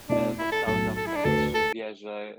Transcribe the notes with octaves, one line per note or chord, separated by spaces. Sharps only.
B2 A3 D4 E4 D5
E4
A4
B1 A2 F#3 A4
A4
E4
D4
D2 D3 A3 F#4 A4 B4
A4